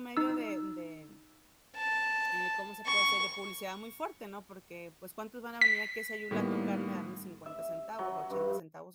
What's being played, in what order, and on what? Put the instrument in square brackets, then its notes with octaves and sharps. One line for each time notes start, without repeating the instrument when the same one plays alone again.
[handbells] D#4 E6
[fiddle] A5
C#6
[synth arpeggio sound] B6
[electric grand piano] A2 D#3 G3 A#3 B3
[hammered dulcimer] E5
F#3
G2